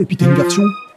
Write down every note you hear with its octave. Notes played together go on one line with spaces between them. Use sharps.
F3
D#6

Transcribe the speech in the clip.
et puis t'as une version